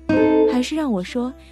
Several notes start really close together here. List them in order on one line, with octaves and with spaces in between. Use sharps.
D#4 C4 A4